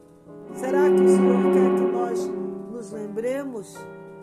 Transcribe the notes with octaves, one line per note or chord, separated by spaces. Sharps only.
G3 A#3 C#4 F#4